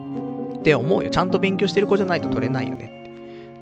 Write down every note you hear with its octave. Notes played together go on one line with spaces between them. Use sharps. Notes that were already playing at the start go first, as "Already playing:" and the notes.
Already playing: C#3
B3
B3
G3
C#4
A#2
F3
D#3
C#4
G#2
C3
A#3